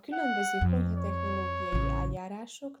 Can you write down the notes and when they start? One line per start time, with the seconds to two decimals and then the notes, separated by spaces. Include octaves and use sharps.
0.13 F#5
0.61 F2
0.98 C#5
1.72 A1 C#3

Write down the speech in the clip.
különböző konyhatechnológiai eljárások,